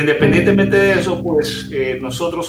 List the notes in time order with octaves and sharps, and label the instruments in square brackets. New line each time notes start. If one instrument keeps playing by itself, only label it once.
[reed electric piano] D#2 A#2 C#3 G3 C4 D#4